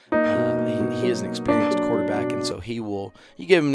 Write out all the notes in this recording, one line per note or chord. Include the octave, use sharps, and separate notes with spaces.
A#3 D#4
B2
A#3
B2
F#3
A#3
A#3 D4
F#3
F#3
B2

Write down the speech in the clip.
Uh, he, he is an experienced quarterback, and so he will, you give him an